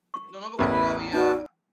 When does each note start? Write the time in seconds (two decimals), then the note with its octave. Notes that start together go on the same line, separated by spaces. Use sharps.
0.14 C#6
0.59 A1 E2 E4 G4 A#4 B4 D#5
1.13 B3 D#4 F#4 D5 A5